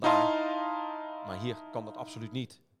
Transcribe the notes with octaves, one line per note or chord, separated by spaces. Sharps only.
D#4 E4 D#5 F5 A5 C6